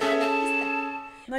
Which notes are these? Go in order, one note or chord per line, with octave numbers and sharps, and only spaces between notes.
C#4 G#4 A4 E5
A5